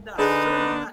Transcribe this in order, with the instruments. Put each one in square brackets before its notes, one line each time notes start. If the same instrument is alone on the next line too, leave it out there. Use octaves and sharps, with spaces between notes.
[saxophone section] D3 D4 [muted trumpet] D#4 [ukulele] G#4 C5 G#5 [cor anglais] B4